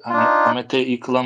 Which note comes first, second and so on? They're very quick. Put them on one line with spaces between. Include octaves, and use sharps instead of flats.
F4 D4 D#4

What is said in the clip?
hani Samet'e yıkılan